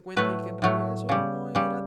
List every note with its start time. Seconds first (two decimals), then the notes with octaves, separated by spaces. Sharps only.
0.16 A2 F#3 A3 B4
0.62 A2 F#3 A3
1.09 C#3 G3
1.55 C#3 G3